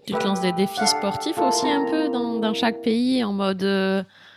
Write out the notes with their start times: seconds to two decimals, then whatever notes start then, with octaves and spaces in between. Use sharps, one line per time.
0.12 A3 G4 B4 E5
0.78 D4 A4 D5 F5 F#5
1.37 A#3 E4 F4 A4
1.63 C4 A#5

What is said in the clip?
Tu te lances des défis sportifs aussi un peu dans chaque pays en mode